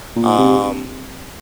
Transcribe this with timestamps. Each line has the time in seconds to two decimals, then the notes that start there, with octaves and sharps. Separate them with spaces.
0.16 A#2
0.38 C3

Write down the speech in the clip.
Um,